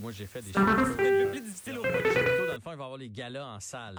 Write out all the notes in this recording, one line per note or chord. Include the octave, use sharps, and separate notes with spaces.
G3
A3
C4
G4
C5
B4
A4
B4
B4